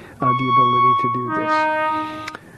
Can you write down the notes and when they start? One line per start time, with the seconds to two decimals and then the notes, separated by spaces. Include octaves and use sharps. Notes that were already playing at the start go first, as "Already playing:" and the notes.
0.23 C#6
1.29 D#4